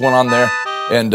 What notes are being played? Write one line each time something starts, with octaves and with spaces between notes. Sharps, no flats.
A5
B4 A5 D#6
G4 D#5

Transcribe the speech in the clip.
went on there. And